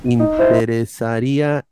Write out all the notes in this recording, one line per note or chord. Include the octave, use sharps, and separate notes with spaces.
D#4
E4 C5